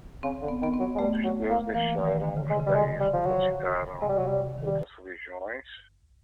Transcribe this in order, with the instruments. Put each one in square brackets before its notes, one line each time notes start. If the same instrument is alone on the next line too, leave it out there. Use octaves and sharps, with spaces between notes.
[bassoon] C#3 [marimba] C4
[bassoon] D3
[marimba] B3
[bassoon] D#3 [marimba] B3
[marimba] C4
[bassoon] F#3
G#3
[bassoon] G3 [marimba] A3
[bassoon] F#3
A#3
[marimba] E3 [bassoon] A#3
[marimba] D#3
D3
C#3
[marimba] C3 [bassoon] G#3
[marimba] C#3
[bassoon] G3
G#3
G3
F3
F#3
[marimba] C3 [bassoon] G#3
[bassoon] G3
[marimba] C3 [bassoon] F#3
[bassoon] G3
[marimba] D#3
[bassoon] G3